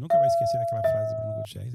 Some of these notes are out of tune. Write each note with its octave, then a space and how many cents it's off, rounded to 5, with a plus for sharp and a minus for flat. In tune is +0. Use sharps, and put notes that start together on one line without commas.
E5 +45
E5 -30